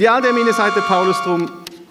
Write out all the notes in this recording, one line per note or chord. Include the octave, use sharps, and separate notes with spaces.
F5 C#6 D6